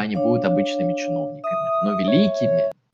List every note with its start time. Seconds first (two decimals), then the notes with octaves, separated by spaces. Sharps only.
0.15 D4 C#5 F5
1.44 E5 D#6
2.08 C#5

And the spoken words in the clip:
они будут обычными чиновниками. Но великими